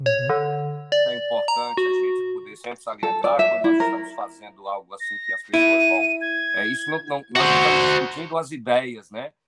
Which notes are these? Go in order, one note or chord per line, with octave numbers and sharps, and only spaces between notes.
C#5
D3
D5
A#5
F#4
A4
D5
E5
E4
A#4
A#6
E4 D#7
G#6
F#4 C5